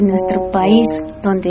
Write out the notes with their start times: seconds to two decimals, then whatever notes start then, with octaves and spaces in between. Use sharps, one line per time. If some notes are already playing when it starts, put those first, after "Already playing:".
0.11 F#3
0.62 D#3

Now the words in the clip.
nuestro país donde